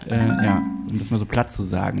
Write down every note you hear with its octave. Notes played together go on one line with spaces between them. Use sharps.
G#3
C4
G3
A3
C#4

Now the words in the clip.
Äh, ja, um das mal so platt zu sagen.